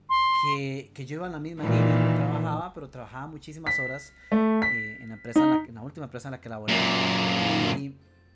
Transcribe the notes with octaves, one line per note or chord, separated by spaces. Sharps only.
C6
A#2 D#3 E3
B6
A3
B6
D#4
F#2 A#2